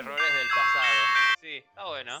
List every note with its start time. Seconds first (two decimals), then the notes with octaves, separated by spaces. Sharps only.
0.18 D6 G6 C7 F7
0.50 C#6 E6 G#6
0.82 G6 A#6 C#7 E7 G7
1.15 G6 B6 D7 G7